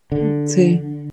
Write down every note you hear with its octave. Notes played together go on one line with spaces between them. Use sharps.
D3